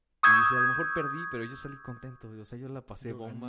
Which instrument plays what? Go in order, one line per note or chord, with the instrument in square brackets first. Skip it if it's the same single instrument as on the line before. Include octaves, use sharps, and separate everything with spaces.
[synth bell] C#6 D#6 E6 G6 G#6